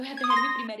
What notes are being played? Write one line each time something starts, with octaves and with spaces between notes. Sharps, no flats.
G#6
D#6
C6
A#6